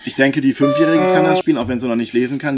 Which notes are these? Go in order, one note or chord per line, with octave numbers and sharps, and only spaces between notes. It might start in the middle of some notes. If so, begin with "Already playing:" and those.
D5
F#3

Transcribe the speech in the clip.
Ich denke, die Fünfjährige kann das spielen, auch wenn sie noch nicht lesen kann.